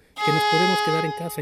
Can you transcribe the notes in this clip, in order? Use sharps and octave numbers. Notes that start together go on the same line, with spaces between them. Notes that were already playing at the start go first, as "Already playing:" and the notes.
G#4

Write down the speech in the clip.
que nos podemos quedar en casa.